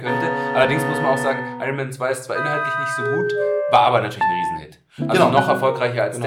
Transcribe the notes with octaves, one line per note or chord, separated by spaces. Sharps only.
C#3 B3 A5 A#5
E5 B5 D#6 G6
G#4
C5 D5
A5
D2 D3 A#3 C4 E4
G3 C4 F#4 F#6
A#4